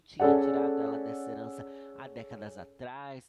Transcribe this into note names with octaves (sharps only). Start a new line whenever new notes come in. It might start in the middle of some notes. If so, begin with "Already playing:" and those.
C#4 G#4 A4 D5 F#5